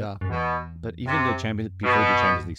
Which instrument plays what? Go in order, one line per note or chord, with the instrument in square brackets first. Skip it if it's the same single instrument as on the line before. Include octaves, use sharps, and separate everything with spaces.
[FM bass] F#2
[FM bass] E2 [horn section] B2
[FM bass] F#2 [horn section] C3
[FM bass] G2 [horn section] B2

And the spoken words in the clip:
yeah, But even the champion before the Champions League